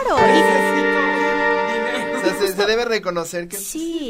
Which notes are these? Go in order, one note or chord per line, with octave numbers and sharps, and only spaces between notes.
G3 D4 A4 A#4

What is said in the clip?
Claro, y, Necesito dinero. O sea, se, se debe reconocer que Sí.